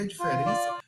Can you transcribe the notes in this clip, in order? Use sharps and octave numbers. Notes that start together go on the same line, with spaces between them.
F4
D5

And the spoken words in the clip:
a diferença,